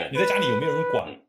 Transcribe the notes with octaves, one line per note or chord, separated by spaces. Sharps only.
B4
B4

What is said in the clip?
你在家里有没有人管？